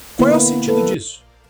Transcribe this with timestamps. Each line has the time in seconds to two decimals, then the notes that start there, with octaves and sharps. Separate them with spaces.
0.19 D3 A#3 B3 E4
0.67 E4 A4 B4